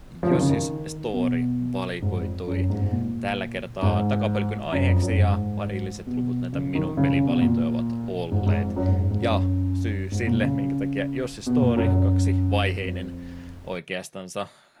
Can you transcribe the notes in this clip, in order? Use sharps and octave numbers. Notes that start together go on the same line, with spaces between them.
F3
D#3
C#3
D#3
B2
G#2
F2
F#2
G#2
G#2
A#2
G#2
F#2
F2
F#2
G#2
B2
C#3
D#3
C#3
C#3
B2
A#2
G#2
G#2
F2
F#2
G#2
G#2
G#2
F#2
G#2
A#2
C#3
B2
A#2
F#2
F#2
F2